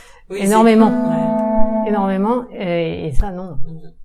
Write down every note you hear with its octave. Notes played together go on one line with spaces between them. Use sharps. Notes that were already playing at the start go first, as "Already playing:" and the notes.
A3 B3